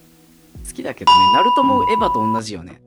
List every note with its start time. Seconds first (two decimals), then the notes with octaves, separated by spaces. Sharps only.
1.07 B5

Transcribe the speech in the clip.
好きだけどね、ナルトもエヴァと同じよね。